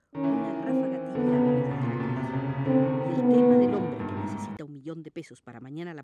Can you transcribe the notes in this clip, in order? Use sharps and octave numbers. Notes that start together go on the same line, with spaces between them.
D#3 C#4
E3
D#3
C4
D3 B3
C3
C#3
C#3
B2
A#2
B2
C3
C#3
C#3
D3 C4
D#3
B3
D#3
A#2
A2
G2
G#2